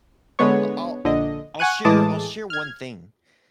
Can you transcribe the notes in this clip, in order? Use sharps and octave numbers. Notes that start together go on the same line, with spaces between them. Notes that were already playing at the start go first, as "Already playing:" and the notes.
D3 G#3 B3 C#5
A#1 D3 D#5
F#5 G#5 C#6 F#6 D#7
A2 E3 G#3 A5 D6 D#6
F6 G#6